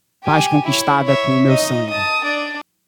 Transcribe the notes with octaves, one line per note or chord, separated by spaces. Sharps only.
G4 G#5
E4 C#5
C#5 E5
D#4 D#5
A5 D#6
D4 D5